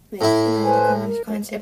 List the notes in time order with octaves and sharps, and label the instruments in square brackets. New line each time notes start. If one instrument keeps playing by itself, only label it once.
[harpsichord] A2 E4
[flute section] B4 C5 G#5
A#4